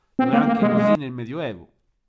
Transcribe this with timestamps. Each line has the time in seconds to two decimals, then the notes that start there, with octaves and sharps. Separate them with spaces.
0.19 C4
0.33 A#3
0.47 A#3
0.62 G#3
0.77 G#3